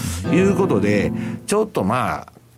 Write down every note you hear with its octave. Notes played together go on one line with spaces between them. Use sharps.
A2 C3 F3 A3 B3